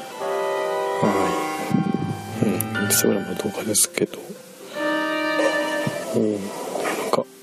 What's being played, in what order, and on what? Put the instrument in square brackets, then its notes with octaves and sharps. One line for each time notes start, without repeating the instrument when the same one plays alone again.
[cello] F3 B4 [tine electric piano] G4 C#5 F5 [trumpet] D#5
[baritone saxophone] D#3 [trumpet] F#4
[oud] E2 G#2
[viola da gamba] A2
[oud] G3 [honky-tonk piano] F6 F#6 A6
[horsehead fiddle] D#4 D5